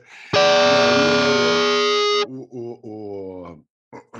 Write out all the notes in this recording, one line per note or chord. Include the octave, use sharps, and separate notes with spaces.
G#4 D5